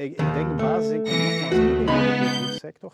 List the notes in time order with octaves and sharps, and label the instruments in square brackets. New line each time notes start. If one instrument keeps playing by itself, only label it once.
[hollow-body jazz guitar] D#2 D#3
A3
[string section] E3 A#6 C#7
[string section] D2 A3 [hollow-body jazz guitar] F#4
[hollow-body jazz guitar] C#3 D#4 B5 [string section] G#3 B3
[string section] G6